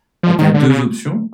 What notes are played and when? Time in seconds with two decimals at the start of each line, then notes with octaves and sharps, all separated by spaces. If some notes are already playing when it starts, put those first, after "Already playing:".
0.23 F3
0.39 D#3
0.54 D3
0.70 C#3